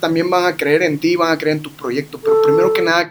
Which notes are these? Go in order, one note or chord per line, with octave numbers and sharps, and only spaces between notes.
A4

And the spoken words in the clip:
también van a creer en ti, van a creer en tu proyecto, pero primero que nada,